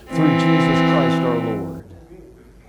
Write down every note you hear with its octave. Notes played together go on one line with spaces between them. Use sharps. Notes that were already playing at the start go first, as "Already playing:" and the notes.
E3 C4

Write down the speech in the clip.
Through Jesus Christ our Lord.